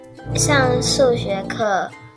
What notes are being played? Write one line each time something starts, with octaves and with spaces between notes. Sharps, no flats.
A#1 D3 E3
A#1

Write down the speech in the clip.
上数学课，